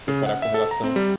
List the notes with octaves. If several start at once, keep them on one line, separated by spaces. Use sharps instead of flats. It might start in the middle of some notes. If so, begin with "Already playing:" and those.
C#3
F#5
E5
A4
A#5
C4
G3